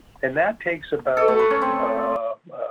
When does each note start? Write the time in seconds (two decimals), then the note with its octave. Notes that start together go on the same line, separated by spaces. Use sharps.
1.17 A4
1.28 A3
1.39 B4
1.50 C#4
1.62 C4